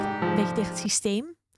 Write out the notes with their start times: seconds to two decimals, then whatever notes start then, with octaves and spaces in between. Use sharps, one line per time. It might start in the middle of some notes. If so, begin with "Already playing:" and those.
Already playing: G#2 G4
0.22 F3